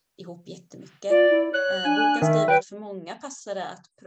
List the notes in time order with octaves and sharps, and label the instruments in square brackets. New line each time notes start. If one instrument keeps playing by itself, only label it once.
[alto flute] F4 [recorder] D5
[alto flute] E4
[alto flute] C#5 [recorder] F#6
[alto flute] D4 [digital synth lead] G#5
[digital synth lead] D#3 [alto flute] E5
[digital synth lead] B4 [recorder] G5